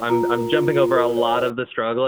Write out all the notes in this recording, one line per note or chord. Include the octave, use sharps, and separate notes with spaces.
F4 A#5
A#4
F4
F4
A#4
C#5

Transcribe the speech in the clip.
I'm I'm jumping over a lot of the struggle.